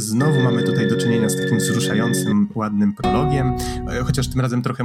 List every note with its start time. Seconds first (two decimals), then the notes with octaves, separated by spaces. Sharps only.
0.20 C#3 F#3 A#4 A6
3.04 D1 B1 B3 F#4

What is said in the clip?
Znowu mamy tutaj do czynienia z takim wzruszającym, ładnym prologiem, e, chociaż tym razem trochę